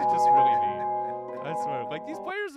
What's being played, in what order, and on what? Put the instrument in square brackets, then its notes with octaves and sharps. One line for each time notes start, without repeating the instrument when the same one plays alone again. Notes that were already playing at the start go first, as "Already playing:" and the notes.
Already playing: [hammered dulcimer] B2 G#3 B4
G#4
C5
B2 G#3
B4
B2 G#3 C5
G3